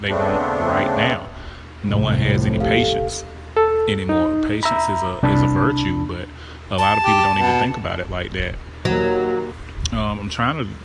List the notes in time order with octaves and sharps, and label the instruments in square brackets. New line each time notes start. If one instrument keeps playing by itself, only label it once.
[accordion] C#3 A3 B3 C4 D4
[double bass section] C2 F2 A2
[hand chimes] G4 A4 F5
[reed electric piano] A4
D#4
E5 A#5 B5
C2 D4 A5 B5
[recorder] A5
[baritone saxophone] G4
B2
[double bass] D#2 [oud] F#3